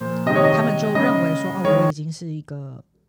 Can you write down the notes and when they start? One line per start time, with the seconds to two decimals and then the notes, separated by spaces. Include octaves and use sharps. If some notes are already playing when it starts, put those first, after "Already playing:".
Already playing: A#2 F3 A#3 C5
0.26 C3 D#3 G#3 D#5
0.35 C#5
0.44 D#5
0.95 C#3 G#3 D#5
1.64 D#3 G#3 C#5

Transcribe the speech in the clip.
他们就认为说哦我已经是一个。